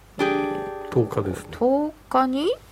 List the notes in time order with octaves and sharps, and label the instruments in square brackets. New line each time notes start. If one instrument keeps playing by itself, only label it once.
[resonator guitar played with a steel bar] D4 G4 G#4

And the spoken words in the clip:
えー、10日ですね。10日に